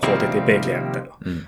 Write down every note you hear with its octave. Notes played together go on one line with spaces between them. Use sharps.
C3 D#3 F3 G3 A#3 C4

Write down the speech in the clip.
HTTP-klienter. Då. Mm.